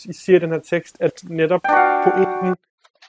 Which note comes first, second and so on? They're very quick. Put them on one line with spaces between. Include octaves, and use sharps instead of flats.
G5 D4 F#4 F5